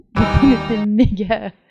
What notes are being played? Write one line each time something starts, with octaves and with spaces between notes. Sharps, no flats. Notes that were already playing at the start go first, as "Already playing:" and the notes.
D#2 D#3 E3 G3 D#4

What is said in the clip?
Donc on était méga